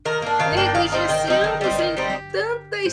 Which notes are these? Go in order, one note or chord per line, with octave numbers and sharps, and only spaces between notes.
D#3 A#4
A#3 D4
D#3 F5
A#3 D4 G5
D#3 F5
G3 C4 D#4
D#3 G5
G3 C4 D#4
D#3
G3 C4 D#4
D#3
G3 C4 D#4